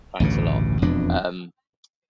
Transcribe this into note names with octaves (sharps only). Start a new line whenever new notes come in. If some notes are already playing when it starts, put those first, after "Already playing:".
A1 D2 G2 C#3
E1 F2 B2 D4